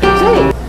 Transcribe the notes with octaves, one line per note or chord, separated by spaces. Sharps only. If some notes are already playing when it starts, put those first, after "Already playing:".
F#2 G4
C#3 E3